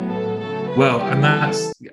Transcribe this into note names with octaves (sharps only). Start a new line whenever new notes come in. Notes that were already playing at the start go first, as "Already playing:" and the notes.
Already playing: A2 F#3 B3
A4
C#3 F#3 A3 A4
B4
C#3 E3 G3 B3 G4
A4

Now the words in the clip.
Well and that's